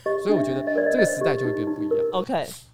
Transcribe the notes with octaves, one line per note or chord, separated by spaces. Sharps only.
G4 D#5
D4
E5
D4
D#5
A#4 D5
D#5
C5 D#5
G4
D#4
D#4
A#4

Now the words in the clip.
所以我觉得这个时代就会变不一样。OK。